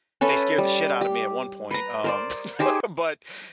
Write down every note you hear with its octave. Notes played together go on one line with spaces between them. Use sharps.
C#4 A4 B4 E5
G3
G4
B4 A#5
A#4 C5 D5
D#4 G4 G#4 C5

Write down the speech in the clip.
They scared the shit out of me at one point. Um, but